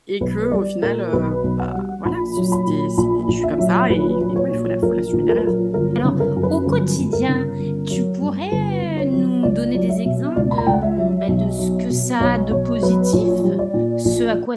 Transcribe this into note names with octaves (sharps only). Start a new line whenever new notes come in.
B1 B4
G3 D5
A#2 A#4
B1 B4
B1
F#5
G3
A#1 B5
F#3
B5
A#2
A#1 B5
A#1
E5
F#3
A#1 B4
F#3
C#5
A#2
A#1 A#4
A#1
A#4
B4
F#3 A#4
G1 A#4
B4
C#3
A#4
F#2
B4
G1 B4
G1
A#4
C#3
G1
F#3
G2
G1 B4
G1
C#5
F#3
C#2 D5
F#3
E5
B2
C#2 D5
B5
A#5
C#2 G5
F#5
E5
F#3
B1
F#3
B2
B1 C#5
B1 C#5
F#3 B4
A#1 C#5
G3
D5
A#2
A#1